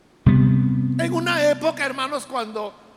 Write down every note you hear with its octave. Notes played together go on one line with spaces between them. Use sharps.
C3 G3 B3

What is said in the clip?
En una época, hermanos, cuando